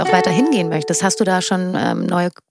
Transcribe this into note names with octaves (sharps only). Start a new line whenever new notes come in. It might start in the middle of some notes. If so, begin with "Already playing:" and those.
F#4 A4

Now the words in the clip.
auch weiter hingehen möchtest. Hast du da schon ähm, neue